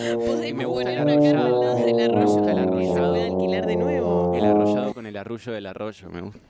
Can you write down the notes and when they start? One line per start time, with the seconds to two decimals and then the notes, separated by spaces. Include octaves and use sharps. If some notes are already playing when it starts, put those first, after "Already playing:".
Already playing: A#2
0.59 B2
0.97 D3
1.35 B2
1.73 A#2
2.11 G#2
2.49 F#2
2.87 F2
3.25 F#2
3.63 F2
4.01 F2
4.40 G#2